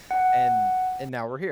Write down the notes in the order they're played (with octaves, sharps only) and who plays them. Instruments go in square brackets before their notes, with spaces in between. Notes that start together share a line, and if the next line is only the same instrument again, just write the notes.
[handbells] F#5